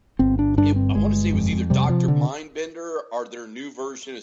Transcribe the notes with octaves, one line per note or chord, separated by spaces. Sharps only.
G1 C4
D4
G2 D4
C4
G1 G#3
F2
C3 G3
F3
D3